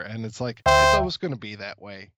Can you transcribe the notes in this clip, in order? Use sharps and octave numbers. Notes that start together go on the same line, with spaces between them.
D2 C5 E5 G5